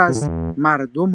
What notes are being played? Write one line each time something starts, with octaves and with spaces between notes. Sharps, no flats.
C3
A2
D3
E2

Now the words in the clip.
از مردم